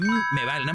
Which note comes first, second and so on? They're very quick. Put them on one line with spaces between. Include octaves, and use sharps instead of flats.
G6 C#7 B5 E6 G#6